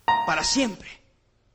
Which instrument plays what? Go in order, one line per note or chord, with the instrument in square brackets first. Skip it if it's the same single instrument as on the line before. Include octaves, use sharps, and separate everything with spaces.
[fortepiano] A#5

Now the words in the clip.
Para siempre